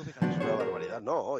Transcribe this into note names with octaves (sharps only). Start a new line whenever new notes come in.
F3 B3 D4 F#4
F#4 G#4 C5 C#5
A#4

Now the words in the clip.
Es una barbaridad, no.